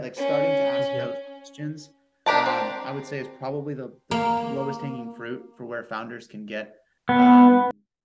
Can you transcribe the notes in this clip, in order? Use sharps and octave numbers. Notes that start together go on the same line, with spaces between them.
C#4
D4 G4 A#4 A5
C4
A#3
B3